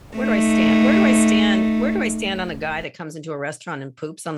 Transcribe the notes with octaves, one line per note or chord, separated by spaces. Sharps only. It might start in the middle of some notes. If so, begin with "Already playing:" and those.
A3 D#4